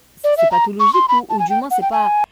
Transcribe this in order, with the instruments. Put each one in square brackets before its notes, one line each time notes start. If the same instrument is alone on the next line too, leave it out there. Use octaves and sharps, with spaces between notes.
[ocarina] D5
E5
A#5
C#6
C6
B5
A5
G#5
G5
F#5
G5
G#5